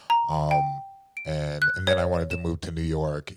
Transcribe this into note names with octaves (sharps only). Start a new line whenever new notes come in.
A#5
G5
D7
F#6
C#5
E7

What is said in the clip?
Um, and and then I wanted to move to New York.